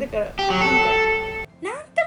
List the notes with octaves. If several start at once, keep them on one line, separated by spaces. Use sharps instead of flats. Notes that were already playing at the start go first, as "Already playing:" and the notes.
G4
F#3
A4